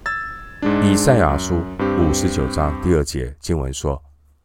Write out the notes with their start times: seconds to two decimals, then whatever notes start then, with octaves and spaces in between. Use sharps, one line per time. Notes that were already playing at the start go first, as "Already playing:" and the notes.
0.06 E6 G#6 A6
0.62 G#2 G#3 D4
1.29 F#2
1.79 G2 C4 G4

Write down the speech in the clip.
以赛亚书五十九章第二节经文说